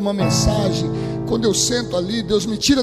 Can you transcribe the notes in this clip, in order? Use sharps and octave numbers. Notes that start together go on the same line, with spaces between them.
A1 C3 A3 E5 E7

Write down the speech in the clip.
uma mensagem. Quando eu sento ali, Deus me tira